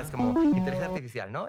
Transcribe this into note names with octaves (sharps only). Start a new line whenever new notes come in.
B3
E4
D4
F#3